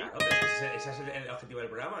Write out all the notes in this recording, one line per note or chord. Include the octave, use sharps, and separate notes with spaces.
D#5
G#4
G#4